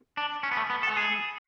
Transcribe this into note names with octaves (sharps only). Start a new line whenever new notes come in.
D4
C#4
B3
A3
B3
A4
G#4